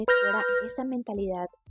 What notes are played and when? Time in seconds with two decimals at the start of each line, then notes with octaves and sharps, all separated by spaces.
0.08 B4 F6 G6 A#6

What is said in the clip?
explora esa mentalidad